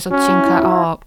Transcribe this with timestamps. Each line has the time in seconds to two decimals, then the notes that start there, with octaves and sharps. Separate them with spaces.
0.11 C#4 F#4
0.29 E4
0.46 E4
0.59 E4
0.63 F#4